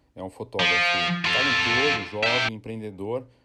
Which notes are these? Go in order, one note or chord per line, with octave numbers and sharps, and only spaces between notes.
F3
F4 A4
E5 G5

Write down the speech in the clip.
é um fotógrafo talentoso, jovem, empreendedor,